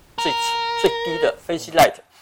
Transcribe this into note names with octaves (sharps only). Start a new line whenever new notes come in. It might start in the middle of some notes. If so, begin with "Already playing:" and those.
A#4